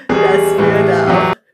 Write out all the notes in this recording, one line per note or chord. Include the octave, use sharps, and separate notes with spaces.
E2 B2 G3 G#4
A2 E3 G3
E2 B2 F#3 G4